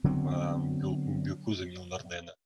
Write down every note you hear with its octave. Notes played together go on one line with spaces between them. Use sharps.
D3 F#3 B3 C4